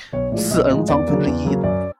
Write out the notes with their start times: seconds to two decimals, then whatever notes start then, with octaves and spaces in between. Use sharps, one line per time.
0.13 B1 C#5
0.32 A2 F3 G#3 D5
0.50 B1 D#5
0.70 A2 F3 G#3
0.88 E2 D5
1.07 C#3 F#3 A#3
1.26 E2
1.45 C#3 F#3 A#3
1.64 F#2 D5